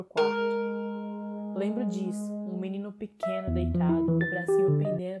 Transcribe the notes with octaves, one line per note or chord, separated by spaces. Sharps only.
G#3 A#4
E5
E2
F3
E4
E3
A6
G4
D3
D#5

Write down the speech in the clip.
o quarto. Lembro disso, um menino pequeno deitado, o bracinho pendendo